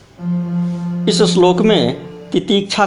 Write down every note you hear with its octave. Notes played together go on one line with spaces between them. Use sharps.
F3
F3
F3
D3